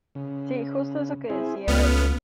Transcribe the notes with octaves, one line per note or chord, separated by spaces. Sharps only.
C#3
C4 E4 G#4
C#2 A3 B3 C#4 F4 F6